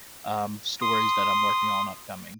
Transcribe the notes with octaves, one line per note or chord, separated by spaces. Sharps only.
C6 D#6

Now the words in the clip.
um, stories that I'm working on upcoming.